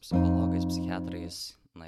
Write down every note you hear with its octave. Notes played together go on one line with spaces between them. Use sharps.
F2 C4 D#4